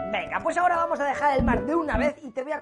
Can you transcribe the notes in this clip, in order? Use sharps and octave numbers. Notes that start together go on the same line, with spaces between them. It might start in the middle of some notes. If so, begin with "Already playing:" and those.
Already playing: C#4 E5 F#5
D5
D5
A#3
B3
C#4 B4
B3 E5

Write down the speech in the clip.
Venga, pues ahora vamos a dejar el mar de una vez y te voy a